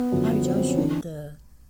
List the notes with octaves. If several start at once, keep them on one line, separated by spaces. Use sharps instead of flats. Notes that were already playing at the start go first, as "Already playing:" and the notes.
Already playing: B3
F#2 D3 F3
C4
C4
C#4
E3 D4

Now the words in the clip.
华语教学的